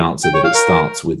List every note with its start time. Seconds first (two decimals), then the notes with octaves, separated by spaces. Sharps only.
0.24 G5
0.34 C#5
0.44 F5
0.54 A#4